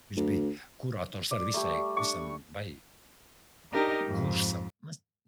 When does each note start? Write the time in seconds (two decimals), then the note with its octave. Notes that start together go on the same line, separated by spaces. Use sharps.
0.17 D2
1.31 D5
1.54 G3 A3
1.97 D4 C#6
3.71 D4 D#4 G4 A#4 D#5
4.03 F2 G#2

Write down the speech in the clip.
Viņš bija kurators ar visai, visam vai курсом,